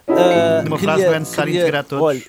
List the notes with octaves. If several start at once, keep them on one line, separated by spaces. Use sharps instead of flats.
C#4 D#4 E4 F#4 A4
A1 F3 C#7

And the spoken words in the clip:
Ah, numa frase não é necessário integrar todos.